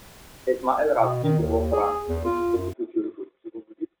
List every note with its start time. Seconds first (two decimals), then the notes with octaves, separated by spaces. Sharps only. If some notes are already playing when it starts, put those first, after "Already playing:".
1.00 B2
1.23 D#3
1.40 D#2
1.73 G#4
2.09 E2
2.25 F4
2.56 F#2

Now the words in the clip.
Ismail rabi di wong perantau. Ini disebut suku juru, suku budi,